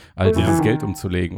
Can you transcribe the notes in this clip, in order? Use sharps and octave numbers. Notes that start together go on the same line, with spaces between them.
A3
E3
E3
D#3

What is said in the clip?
all dieses Ja. Geld umzulegen?